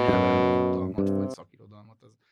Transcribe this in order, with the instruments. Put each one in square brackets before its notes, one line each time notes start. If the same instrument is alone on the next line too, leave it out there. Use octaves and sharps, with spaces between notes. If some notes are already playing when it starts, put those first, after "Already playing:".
Already playing: [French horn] B2
[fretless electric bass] G2
F#2
[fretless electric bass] G2 [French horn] C3